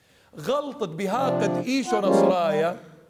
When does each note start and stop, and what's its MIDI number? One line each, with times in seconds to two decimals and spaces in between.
1.14 1.60 48
1.14 1.60 53
1.14 1.60 62
1.86 1.97 65
1.86 1.97 78
2.03 2.29 53
2.03 2.29 55
2.03 2.29 56
2.03 2.29 58
2.03 2.29 61
2.03 2.29 65
2.40 2.60 55